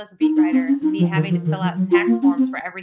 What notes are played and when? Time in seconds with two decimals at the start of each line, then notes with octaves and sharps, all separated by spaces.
0.21 D#4
0.36 D#4
0.52 C4
0.68 C#4
0.83 D#4
0.98 F3
1.14 D#3
1.29 F3
1.45 D#3
1.61 F3
1.76 F#3
1.91 F4
2.07 A#3
2.22 C#4
2.38 C4